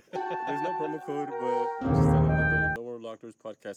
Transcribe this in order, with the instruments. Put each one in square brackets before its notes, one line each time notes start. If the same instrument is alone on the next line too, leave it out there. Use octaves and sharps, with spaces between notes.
[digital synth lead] F#4 [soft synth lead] G5 [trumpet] A5
[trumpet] A#4
[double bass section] F1 A#1 D#2 [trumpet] A#3 [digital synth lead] C4
[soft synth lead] D#5 [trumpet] G5